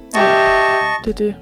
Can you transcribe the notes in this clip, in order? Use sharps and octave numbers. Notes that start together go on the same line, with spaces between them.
G4 D#5 E5 A5 C#6